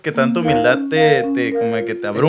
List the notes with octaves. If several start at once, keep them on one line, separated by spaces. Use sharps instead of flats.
A#3
D#4 A#4 F5
C#4
A#4 F5
C#4
A#4 F5
F4